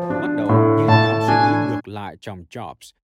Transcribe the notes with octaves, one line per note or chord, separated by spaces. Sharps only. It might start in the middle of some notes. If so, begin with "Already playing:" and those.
Already playing: F3
D4
A2
A2 A5
D4 G#5